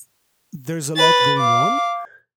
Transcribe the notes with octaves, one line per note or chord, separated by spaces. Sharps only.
B4 A6
F5 D6